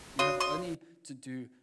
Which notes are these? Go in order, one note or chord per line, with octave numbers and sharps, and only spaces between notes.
F#4 C#5 F5 C6 D#6
C6 D#6